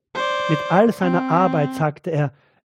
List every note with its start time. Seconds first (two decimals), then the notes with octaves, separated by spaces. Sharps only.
0.15 C5 D5
1.01 C4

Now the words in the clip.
Mit all seiner Arbeit sagte er,